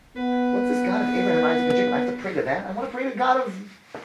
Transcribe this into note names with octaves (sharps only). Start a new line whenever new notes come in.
B3 B4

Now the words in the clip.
What's this God of Abraham, Isaac, and Jacob? I have to pray to that? I want to pray to God of